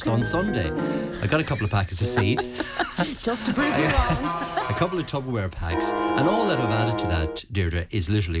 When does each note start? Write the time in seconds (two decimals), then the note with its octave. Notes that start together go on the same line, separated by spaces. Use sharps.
0.09 G#3
0.20 G#1 G#2 G6
0.48 B3 F4
0.64 D#3
0.77 F3 A3 C#4 D4
2.00 B2
3.57 A#2 F3 G3
4.23 E3
4.61 B2
5.72 G#2 E4 F4 A#4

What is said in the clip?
So Okay. on Sunday, I got a couple of packets of seed. Just to prove me wrong. a couple of Tupperware packs, and all that I've added to that, Deirdre, is literally